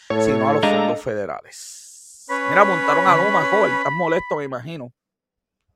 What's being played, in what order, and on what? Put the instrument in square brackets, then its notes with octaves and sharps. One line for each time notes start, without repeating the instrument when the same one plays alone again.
[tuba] A2 [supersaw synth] A4 [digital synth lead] C#5
[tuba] G#3 [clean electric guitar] D4 D#5 F5 [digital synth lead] A#5
[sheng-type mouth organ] C#4 B4 C#5 [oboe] B5